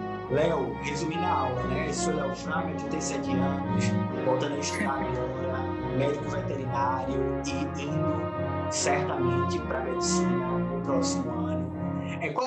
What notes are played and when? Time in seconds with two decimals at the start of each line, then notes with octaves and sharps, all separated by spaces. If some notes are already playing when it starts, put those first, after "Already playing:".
Already playing: G#1 G#2 F3 F#4
0.28 C#2 C#3 F3 A#4
0.70 C#2 C#3 F#3 A#4
1.13 F#2 D#3 F#3 G#4
1.55 C2 C3 D#3 F#3 F#4
1.97 A#1 A#2 F#3 F4
2.40 F#2 F3 C#4
2.82 D#2 C#3 F3
3.24 G#1 F#2 D#3 F#3 C#4
3.67 A#1 G#2 F#3 D#4
4.09 C2 C3 D#3 F#3 D#4
4.51 F#2 F3 D#4
4.94 C#2 C3 D#3 F#3
5.36 F#2 F3 D#4
5.78 C2 C3 D#3 F#3
6.20 A#1 G#2 F#3
6.62 F#2 F3 C#4
7.04 C#2 C#3 F#3 C#4
7.47 F2 C#3 F3
7.89 G#1 F#2 F3 D#4
8.32 F#2 C#3 F3
8.74 F#2 C#3 F#3
9.16 F#2 F3 F4
9.58 D#2 D#3 F#3 F4
10.01 D#2 D#3 F#3
10.43 A#1 A#2 F3
10.85 F2 D#3 F#3 C#4
11.27 F#2 F3 D#4
11.69 G#1 F#2 C#3 F3 D#4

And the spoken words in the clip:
Léo, resumindo a aula, né? Sou Léo Fraga, 37 anos, voltando a estudar agora, médico veterinário e indo certamente para medicina no próximo ano. É, qual